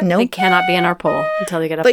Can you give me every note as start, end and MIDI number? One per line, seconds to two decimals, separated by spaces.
0.39 0.90 78
1.05 1.44 75